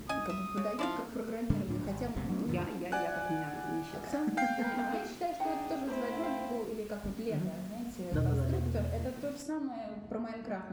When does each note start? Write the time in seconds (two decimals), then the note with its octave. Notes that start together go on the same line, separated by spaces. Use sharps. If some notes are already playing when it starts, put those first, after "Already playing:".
0.09 D#5 G#5 D#6
0.30 E5
0.57 C#3
0.79 F3 E4 D5 F5
1.50 G#2 C#3 G3 D4
1.67 D2 A2 D4
1.85 G#1
2.16 F#1 C#2 C3
2.30 F#3 A3 C#4
2.47 E2 G#2 D3 F3
2.92 D5 F#5 G#5 F#6
4.37 F5 G5 G6 C7
5.40 D4 G#4 F#5 G5 A#5
5.87 A3 C4 E4 C5
6.21 C5 F5 G5
7.04 A#3 C#4
8.12 E2 B2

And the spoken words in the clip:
как бы подают как программирование, хотя... Я, я, я так не, не считаю. Оксана не считает, а я считаю, что это тоже вызывает логику, или как вот Лего, знаете, Да-да-да, конструктор, Лего это то же самое про Майнкрафт.